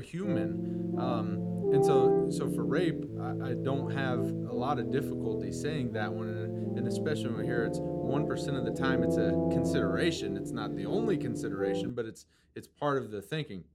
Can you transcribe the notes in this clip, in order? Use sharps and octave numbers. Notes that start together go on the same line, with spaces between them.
A2 F3 C4 E4
D4 F4
E2 D3 F3 E4 G4
A2 E3
F4 A4
E4 G4
E2 B2 G3 B3
A3
A3
A2 F3 A3
G3
E2 D3 F3
A3
F2 E3
E2 D3 F3 E4 G4
F4 A4
G2 F3 G4 B4